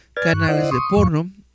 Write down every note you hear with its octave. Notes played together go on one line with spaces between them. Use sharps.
B4 D5 G#5 F6 G#6 A6
G2 C#6 F#6
E4 C5 D5 D#5 F#5
C6 C#6 D#6
E2 G#2 F3 C#6